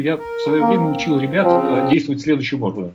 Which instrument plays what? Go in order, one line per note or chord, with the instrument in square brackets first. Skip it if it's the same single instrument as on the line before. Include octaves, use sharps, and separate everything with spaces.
[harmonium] A#4
[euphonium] A#3 [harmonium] C4
[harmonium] C4
[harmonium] C#3 [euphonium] F3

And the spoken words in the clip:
Я в свое время учил ребят э, действовать следующим образом.